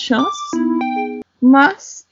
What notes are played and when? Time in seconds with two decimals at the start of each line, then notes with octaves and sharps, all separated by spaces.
0.19 D6
0.53 B3 D#4 E4
0.81 G5
0.96 G#4